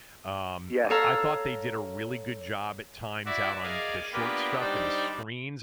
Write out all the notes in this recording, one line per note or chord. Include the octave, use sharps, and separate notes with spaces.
A4 C#5 F5 A#5 E6
E4 F#4 D5 E5
G#4 A#4 D5 D#5 F5 G#5
A#3 B3 D4 F4 G4 B4
G3 D4 D#4 C5 D5 G5